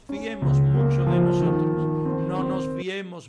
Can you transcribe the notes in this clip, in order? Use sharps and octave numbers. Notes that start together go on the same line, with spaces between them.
C#4
C#2
A#3
F3
D#3
D#3
C4
C4